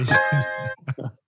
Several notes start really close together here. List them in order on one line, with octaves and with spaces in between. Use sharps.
D#5 G#5 C5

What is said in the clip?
işte